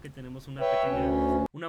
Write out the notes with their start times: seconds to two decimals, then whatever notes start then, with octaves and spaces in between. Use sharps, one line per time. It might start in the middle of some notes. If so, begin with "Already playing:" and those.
0.60 B4 C#5 E5 G5
0.85 D2 C#4